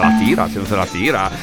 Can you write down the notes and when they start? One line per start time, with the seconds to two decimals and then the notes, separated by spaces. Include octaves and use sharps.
0.03 A3